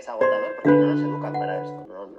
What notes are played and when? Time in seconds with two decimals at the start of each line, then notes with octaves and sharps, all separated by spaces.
0.21 C5 D5 C6
0.65 D3 D4 F#4 B4 F5
1.34 F#5